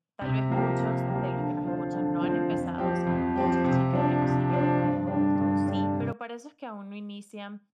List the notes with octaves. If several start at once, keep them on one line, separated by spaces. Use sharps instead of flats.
C3
F3 A#3 G4
C3
F3 A#3 G4
D3
F3 C4 F4 C5
D3
F3 C4 F4 C5
F2
F3 C4 G4
F2
F3 C4 G4
C3
F3 D4
C3
F3 D4
G2
D3 G3 D4
G2
D3 G3 D4
C3